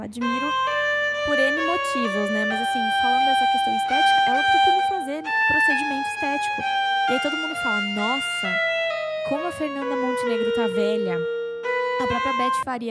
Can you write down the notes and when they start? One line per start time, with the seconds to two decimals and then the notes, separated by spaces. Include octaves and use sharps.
0.21 C5
0.67 D5
1.13 D5
1.59 C#5
2.05 D5
2.50 G5
3.87 G5
4.33 G5
5.24 A5
5.70 G#5
6.16 G#5
6.61 G5
7.07 F5
7.53 F5
7.98 F5
8.44 E5
8.90 D#5
9.36 C#5
9.81 B4
10.27 A#4
10.73 A#4
11.64 B4
12.10 C5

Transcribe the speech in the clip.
admiro por N motivos, né? Mas, assim, falando dessa questão estética, ela optou por não fazer procedimento estético. E aí todo mundo fala, nossa, como a Fernanda Montenegro tá velha. A própria Beth Faria